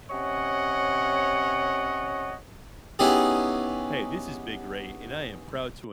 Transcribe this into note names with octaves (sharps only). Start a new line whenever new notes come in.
C3 C#4 C#5 D#5 F#5
B3 C#4 D#4 E4 G4 G#4